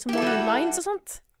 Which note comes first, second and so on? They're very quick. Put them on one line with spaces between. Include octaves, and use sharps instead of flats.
G4 E4 A4 G3 F#4